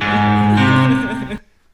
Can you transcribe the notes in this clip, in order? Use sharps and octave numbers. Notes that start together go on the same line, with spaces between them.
G#2
C3